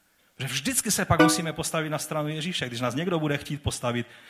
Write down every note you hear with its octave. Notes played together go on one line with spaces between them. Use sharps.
D#4 B4 F#5 D6